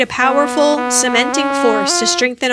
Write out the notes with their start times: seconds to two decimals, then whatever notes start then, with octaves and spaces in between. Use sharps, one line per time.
0.20 B3
0.77 B3
1.05 B3
1.33 C#4
1.89 F4